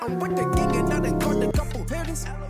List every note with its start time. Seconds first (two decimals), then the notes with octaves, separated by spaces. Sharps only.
0.08 F3 F#4
0.24 F3
0.30 F#4
0.41 C#3
0.54 F4
0.59 G#3
0.75 F3 E4
0.92 F3 D#4
1.09 F3 D#4
1.26 G#3 C#4